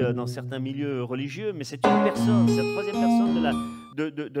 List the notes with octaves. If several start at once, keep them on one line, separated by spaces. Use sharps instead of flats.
B2
G#3 B3 C#4 D4
A#2
G#4
A#3
D#2
D6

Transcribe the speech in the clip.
euh, dans certains milieux religieux, mais c'est une personne, c'est la troisième personne de la, de,